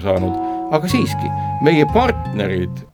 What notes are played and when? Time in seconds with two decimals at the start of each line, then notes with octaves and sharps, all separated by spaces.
0.17 F#3 B3 E4
0.90 G2 D3 G#3 A#4 C#5 B5 C#6
1.09 G#5
1.89 A1 D#2 C4
2.25 C3 F#3 A5